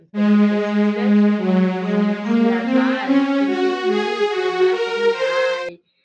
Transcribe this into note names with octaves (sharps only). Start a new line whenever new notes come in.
G#3
G#3
F#3
G#3
A#3
C4
C#4
F#4
G#4
F#4
A#4
C5